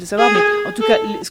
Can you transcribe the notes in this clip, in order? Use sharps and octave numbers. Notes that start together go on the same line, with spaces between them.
G#4
A4